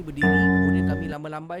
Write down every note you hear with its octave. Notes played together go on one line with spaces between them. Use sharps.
F#2 A6